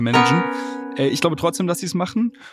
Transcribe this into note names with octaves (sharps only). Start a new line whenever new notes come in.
B3 C#4 A#4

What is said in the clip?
managen. Äh, ich glaube trotzdem, dass sie es machen.